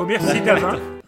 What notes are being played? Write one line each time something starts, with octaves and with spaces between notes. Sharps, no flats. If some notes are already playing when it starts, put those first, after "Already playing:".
Already playing: A4
E3 G3
E2 G4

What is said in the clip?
remerciez Davin